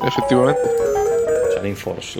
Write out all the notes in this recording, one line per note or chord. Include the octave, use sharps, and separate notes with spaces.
G5 B5
G#5
C#5
G5
B4
G5
B4
A#4 G5
C#5
G#4
G5
A#4
E5
A#4 D#5
B4
A#4 C#5